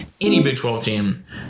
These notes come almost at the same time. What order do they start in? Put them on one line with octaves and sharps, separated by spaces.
G#3 E4 C4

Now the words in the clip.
any Big 12 team